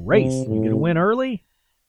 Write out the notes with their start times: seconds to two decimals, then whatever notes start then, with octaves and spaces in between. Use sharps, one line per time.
0.12 C3
0.47 A2